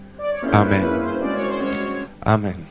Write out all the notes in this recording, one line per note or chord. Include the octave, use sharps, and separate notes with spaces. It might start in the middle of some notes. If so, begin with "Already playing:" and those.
D5
C#5
A#3 C#4 E4 G#4 C5
B4
A#3 C#4 E4 G#4 B4
C5
G#3 C#4 F#4 D5
C#5
C5
G#3 C#4 F#4 C#5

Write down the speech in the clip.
Amen. Amen.